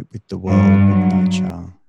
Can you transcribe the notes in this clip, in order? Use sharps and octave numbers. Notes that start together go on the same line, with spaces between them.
G2
F#3